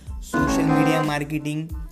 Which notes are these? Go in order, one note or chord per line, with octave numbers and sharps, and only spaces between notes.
E2 F4 B4
A1 C#5
B3 C4 C5